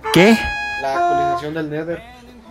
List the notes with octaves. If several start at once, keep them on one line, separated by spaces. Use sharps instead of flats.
A4
G#5
F4